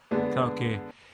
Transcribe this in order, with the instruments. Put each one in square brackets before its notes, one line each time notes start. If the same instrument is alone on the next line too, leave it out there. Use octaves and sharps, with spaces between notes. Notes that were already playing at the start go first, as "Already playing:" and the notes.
[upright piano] D3 G#3 B3 D4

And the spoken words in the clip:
Claro que